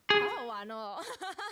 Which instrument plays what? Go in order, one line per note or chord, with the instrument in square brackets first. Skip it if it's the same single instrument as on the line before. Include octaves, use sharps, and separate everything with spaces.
[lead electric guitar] G#4